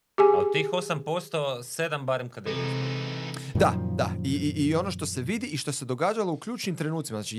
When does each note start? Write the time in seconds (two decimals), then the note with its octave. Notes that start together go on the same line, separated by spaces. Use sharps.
0.18 G4 G#4 G#5
2.46 C3 E3 G#3 C4 D#4 A4
3.55 F#2 A#2 D#3 F3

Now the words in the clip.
A od tih 8%, 7 barem Kaderius Tony. Da, da. I, i, I ono što se vidi i što se događalo u ključnim trenucima, znači